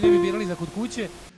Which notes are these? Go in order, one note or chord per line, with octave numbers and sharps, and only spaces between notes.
F4